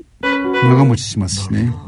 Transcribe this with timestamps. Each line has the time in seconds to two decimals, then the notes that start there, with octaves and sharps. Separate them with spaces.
0.23 C#4 B4
0.44 F#4
0.54 B4
0.65 A#3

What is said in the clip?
長持ちしますしね。